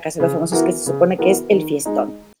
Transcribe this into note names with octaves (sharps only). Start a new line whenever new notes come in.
C#3
E3 B3 F#4 A#4
C#3
E3 B3 F#4 A#4
D#3
G#3 D#4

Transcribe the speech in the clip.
Casa de los Famosos, que se supone que es el fiestón.